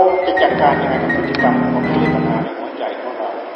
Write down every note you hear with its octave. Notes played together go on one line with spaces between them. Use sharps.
C7
B6
A#6
F2 C3 D#3 G3 A#3 A6
A#6
E2 C#3 E3 B6
A#6
B6
E2 C#3 F3 G#3 B3 A#6
F2 C3 D#3 G#3 B3 B6
B6
E3 G#3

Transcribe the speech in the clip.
จะจัดการยังไงกับพฤติกรรมของกิเลสตัณหาในหัวใจของเรา